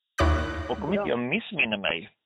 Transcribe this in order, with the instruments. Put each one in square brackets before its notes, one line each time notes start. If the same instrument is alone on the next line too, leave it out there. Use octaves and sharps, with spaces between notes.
[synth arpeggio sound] D#2 E4 C#5 D6 F#6 A#6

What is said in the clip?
Och om ja. inte jag missminner mig